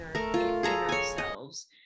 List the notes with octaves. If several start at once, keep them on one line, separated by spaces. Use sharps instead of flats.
A3 A#4
F4
G#4 A4 A#5
C#5 G#5
D#5